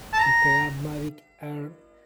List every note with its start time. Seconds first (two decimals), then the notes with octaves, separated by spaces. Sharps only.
0.13 A5
0.20 A#5